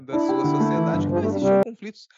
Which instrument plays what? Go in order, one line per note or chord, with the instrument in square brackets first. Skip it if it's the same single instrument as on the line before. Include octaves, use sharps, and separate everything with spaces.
[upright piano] D4 [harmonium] E4
[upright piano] G4
D3
A3
E3
G1
[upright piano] G1 [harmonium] F3
[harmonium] A3
[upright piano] G2
[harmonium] G3
[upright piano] C3 [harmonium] G3